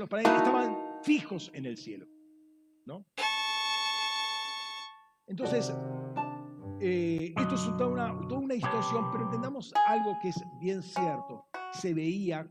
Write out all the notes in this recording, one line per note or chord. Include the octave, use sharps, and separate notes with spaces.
A#3 D#4 E4 F#4 B4 D#5 F5 A5
A5 C#6
C3 D#3 F#4 A4 D5
D4 A5
G2
B1 F#2 D3 F#3 D#5
B1 C3 G4 B4 C#5 A5
G#4
C#4
F#4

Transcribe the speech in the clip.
los planetas, estaban fijos en el cielo. ¿no? Entonces, eh, esto es toda una, toda una distorsión, pero entendamos algo que es bien cierto. Se veía